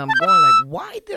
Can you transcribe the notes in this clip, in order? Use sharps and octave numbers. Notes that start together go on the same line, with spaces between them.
A5
G6
E5
E6